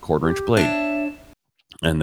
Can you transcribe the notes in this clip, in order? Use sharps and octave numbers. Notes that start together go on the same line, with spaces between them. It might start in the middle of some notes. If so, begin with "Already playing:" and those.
G4
D4 C#5 E5 A5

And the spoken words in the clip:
quarter inch blade. And